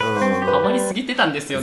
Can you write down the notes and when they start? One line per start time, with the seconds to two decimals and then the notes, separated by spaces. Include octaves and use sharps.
0.01 B4
0.16 C5
0.22 C4
0.42 G4
0.47 B4
0.64 G3